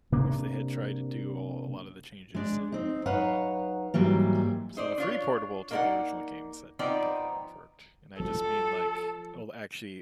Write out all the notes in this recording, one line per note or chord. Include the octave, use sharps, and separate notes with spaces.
C3 A#3 D4
G#3 D4
C4 D#4
F#3 D#4 B4 C#5 F5 F#5
G#2 E3 F#3 G3 A#3
D#4 C5 D5
D4 F4 C#5
A#3 D#4 A4 A#4 D5 F#5
F3 B3 C4 D#4 D5
F3 A4